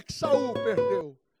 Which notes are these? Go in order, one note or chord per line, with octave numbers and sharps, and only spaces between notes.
C#5
B4
C#5
B4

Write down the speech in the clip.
que Saul perdeu?